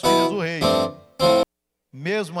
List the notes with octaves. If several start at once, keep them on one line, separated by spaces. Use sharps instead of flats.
B2 B3 E4 B4
G2 F3 A3 C4
A2 F3 C4